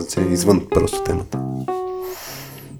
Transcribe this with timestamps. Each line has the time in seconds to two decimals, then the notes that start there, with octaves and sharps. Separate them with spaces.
0.17 F3
0.72 G#4
0.93 G4
1.33 C2
1.68 F#4